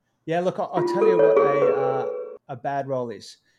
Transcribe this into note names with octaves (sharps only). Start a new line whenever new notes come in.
F4
A4
C#5
G#4
B4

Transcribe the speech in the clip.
yeah look I'll, I'll, tell you what a uh, a bad role is